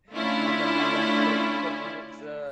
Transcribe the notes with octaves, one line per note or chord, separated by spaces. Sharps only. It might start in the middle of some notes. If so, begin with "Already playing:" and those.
D3 A3 C#4 D4 E4 F4